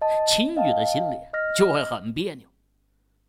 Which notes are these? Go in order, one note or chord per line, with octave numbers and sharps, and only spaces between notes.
D#5 A5
D#5 F5 G5 A5
D#5 F6 A#6